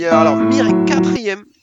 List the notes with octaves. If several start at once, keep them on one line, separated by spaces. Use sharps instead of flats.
A2 E5
A2
F#3
F#3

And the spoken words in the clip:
y a, alors Mir est quatrième